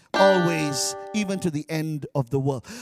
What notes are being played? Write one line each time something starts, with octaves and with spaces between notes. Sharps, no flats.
D4 G4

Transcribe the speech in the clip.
always, even to the end of the world.